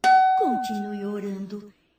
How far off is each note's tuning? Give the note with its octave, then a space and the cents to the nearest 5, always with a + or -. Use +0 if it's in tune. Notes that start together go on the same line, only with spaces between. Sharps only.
F#5 +30